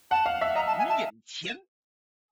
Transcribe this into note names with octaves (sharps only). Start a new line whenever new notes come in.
F#5 A5
F5
E5
D#5 A#5
A5
G#5
A5